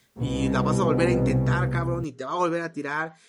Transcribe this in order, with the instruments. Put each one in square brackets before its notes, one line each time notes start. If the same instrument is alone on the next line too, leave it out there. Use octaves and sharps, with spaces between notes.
[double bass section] C2 B2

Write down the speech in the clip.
y la vas a volver a intentar, cabrón, y te va a volver a tirar